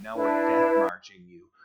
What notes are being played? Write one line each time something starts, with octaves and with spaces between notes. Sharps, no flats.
D4 E4 B4